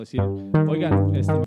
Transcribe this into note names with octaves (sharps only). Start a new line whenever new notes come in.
G2
D#3
G2
D#3